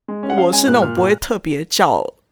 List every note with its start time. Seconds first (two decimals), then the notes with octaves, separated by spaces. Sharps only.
0.08 G#3
0.23 C#4
0.30 F#5
0.38 C#4 F5
0.53 G#3 G#5
0.67 A#2 F#6
0.82 A#2 F6
0.97 A#2